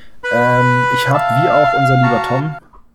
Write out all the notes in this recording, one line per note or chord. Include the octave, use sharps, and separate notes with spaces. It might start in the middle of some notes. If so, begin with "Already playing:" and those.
B4 B5
E5 F5 A5
F#4 A5 A#5